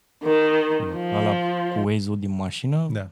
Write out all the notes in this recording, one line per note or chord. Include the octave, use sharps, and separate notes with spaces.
D#3
F3